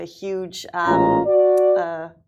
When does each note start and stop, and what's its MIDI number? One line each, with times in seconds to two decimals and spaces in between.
0.85 1.20 33
0.85 1.20 46
0.85 1.20 56
0.85 1.20 61
0.85 1.20 65
0.85 1.20 82
1.26 1.78 66
1.26 1.78 74